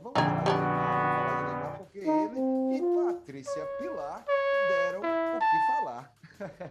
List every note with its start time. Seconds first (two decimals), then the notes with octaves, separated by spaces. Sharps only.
0.15 A#1 F2 D3 D#4 G#4
0.46 G3 B3 C#4 D4 F#4
2.06 D#4
2.35 C4
2.80 F4
3.47 C#5
4.29 C#5
5.03 E4
5.41 A5